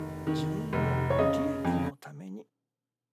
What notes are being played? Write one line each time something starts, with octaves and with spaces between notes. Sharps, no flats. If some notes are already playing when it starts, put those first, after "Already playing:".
Already playing: F1 D#3
D#3
F1
C#5
C#3 D#5
F2